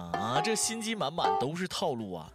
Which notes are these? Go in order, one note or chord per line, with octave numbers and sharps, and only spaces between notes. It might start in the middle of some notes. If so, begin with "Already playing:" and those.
F4 G4
F#4 G#4
G4 A4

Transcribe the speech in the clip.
啊，这心机满满都是套路啊！